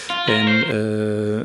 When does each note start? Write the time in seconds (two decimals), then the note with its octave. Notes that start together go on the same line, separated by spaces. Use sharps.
0.10 F4
0.28 A#4
0.47 C5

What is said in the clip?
En